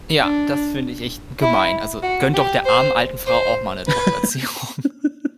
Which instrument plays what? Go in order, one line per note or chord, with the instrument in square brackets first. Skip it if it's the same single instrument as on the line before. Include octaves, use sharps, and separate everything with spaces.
[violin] D4
E4
F#4
G4
C5
C5
B4